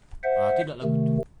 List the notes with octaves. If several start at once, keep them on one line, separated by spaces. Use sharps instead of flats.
C5 E5 F#5
C3 D#3 A3